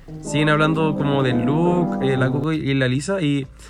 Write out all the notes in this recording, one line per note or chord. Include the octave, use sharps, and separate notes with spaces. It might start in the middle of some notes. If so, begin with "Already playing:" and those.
D#3
G#3 D4
G#3
C4 D#4 G#4
G3
C4 D#4
D3
F3 G#3 B3 F4
D#3
B3 F4 G#4
G3
C4 G4
B2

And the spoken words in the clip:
siguen hablando como del look, eh, la Coco y la Lisa, y